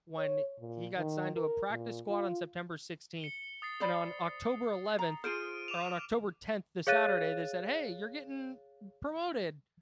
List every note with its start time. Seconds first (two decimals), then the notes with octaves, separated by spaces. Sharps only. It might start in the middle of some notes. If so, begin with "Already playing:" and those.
0.18 C#5
0.60 A#2
0.97 D#3
1.35 A#4
1.70 A#2
2.07 F4
3.20 C#7 G7
3.62 D#6 A6 C7
3.80 C5 D5 B5
4.99 A#5
5.24 F4 G#4 C5 F6 D7 D#7
5.68 D6 E7 F7
6.87 G#4 C#5 F5 F#6 A6 D#7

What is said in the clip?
when he got signed to a practice squad on September 16th, and on October 11th or on October 10th, the Saturday, they said, "Hey, you're getting promoted."